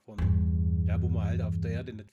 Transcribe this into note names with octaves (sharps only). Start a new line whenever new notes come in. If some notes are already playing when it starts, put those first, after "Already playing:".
E2 G2